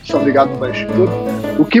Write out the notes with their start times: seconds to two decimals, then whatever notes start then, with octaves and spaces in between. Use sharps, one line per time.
0.09 E4
0.15 A2 D4
0.33 B3
0.40 C#4
0.52 A2
0.64 D4
0.70 G#3
0.88 A2 D4
1.06 B3 D4
1.25 A2 C#4
1.43 G#3 D4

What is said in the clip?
são ligados ao Instituto, o que